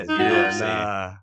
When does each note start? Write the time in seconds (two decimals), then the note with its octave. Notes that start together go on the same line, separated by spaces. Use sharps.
0.08 D#4
0.19 F#4
0.29 F4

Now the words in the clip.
hands, You know what I'm saying? nah.